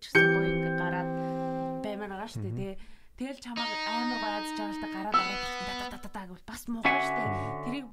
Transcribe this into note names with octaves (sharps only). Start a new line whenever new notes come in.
E3 C4 G4 G6 C#7
D#4
B3 E6
D3 C#4 F#4 E5 F#5 G#5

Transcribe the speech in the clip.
ч гэсэн гоё ингээ гараад баймаар байгаа шүү дээ. Тэгэл чамааг амар гоё аз жаргалтай гараад ороод ирэхдээ та та та та гэвэл бас муухай дээ. Тэрийг